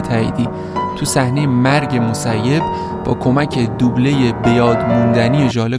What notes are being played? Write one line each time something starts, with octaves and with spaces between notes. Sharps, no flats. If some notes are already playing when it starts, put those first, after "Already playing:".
Already playing: G#1 F#2 D#3
G#1
F#2
G1 B5
F#2
G1
D3
G1
F#2
E1 A#5
D2
D#3
C3
E1
D2
G1 F5
E5
F#2
D5
G1
D#5
D#3